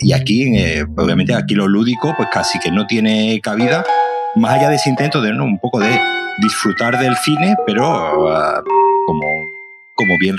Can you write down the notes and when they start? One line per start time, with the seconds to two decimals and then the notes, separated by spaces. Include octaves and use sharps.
0.02 C3
0.55 D#2 A3 A#3
0.97 D3 G3
1.96 F4 F#4 F5 G5 A5
3.60 B4 F5 G5
3.85 F#5 G#5
4.46 E5 F#5 G#5
4.97 D5 F5
5.81 F4 G4 F#5
6.43 E6
6.63 A#6
6.77 B6
6.94 F#5
7.09 E6
7.37 F#5
7.58 A#4
7.79 G#5
7.91 D#6
8.12 F#4
8.25 D6
8.66 G4 A#5
9.22 C7
10.00 B6 D7